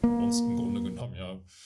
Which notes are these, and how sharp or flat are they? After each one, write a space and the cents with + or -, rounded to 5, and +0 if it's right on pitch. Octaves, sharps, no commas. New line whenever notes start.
A#3 +20